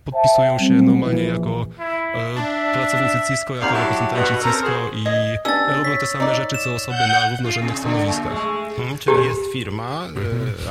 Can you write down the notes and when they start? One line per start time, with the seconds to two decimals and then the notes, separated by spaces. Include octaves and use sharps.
0.13 C5 E5 G5 A5
0.59 F#3 G3 A3 C4
1.02 A#1 E3
1.79 E4
2.36 D4 E5
3.60 D#2 C3 D4 G4 F5 F#5
3.74 F#3 D4 E4 G4
4.14 G2 B2
4.42 C4 C#4 A4 A#4
4.63 F#4 G#4 C5
5.06 D#5 G#6
5.45 B3 C#4 D4 G4 E6 A6
5.84 C#5 B6
6.20 D#4 D5
6.54 E7
6.88 F#5 G6
7.44 F4
7.62 C3
7.84 D3
8.07 A#2
8.30 G#3 A3
9.08 G4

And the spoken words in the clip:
podpisują się normalnie jako y, pracownicy Cisco jako reprezentanci Cisco i robią te same rzeczy, co osoby na równorzędnych stanowiskach. Mhm, czyli jest firma, e,